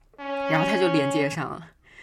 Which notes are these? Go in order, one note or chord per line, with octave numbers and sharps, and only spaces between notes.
C#4